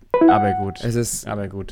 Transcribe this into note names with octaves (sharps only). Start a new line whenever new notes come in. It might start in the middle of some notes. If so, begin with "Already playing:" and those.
B4
E4
F#5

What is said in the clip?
aber gut. es ist, aber gut.